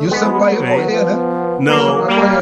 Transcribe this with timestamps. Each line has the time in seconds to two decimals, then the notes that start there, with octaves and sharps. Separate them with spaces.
0.11 G#3 B3
0.51 F#3
0.90 F3
1.69 F#3 A#3
2.08 G3 A#3